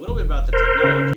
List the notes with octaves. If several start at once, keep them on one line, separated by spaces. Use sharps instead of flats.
E1
A#4 C5
C#3